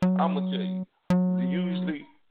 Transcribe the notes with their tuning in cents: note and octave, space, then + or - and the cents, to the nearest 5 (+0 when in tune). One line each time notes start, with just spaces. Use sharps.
F#3 +5
F#3 -25